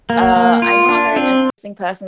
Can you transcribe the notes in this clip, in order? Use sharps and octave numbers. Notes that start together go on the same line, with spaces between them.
A#3
A#3
F4
D4
C4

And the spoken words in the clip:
Uh, I'm not very interesting person.